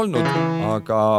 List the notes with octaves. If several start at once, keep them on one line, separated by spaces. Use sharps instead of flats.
E3
C#3
E3